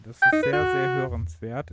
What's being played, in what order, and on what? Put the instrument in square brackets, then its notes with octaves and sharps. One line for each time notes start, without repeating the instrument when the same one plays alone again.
[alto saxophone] G5
D#4
B4
F#4